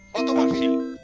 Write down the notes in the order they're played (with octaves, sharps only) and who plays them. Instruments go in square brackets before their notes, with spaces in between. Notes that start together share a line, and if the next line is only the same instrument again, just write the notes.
[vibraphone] C4 E4 A#4 E5